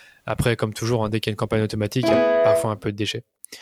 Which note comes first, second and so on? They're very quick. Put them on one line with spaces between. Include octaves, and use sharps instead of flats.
E4 G#4 B3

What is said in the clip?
Après, comme toujours, hein, dès qu'il y a une campagne automatique, il y a parfois un peu de déchets.